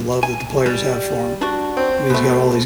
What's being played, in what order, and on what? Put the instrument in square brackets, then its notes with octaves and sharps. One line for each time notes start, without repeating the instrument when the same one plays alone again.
[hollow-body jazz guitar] G#5
G3
D4 F#4
[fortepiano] C4
[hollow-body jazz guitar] B2 A3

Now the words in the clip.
love that the players have for him. I mean, he's got all these